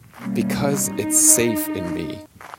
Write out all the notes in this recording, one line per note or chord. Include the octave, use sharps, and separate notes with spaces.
B2 G3 A#3 C#4
D#4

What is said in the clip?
because it's safe in me